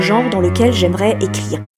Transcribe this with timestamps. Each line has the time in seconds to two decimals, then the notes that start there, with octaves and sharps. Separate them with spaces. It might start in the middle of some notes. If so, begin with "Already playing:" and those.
Already playing: E3
0.38 F#2
0.97 G#2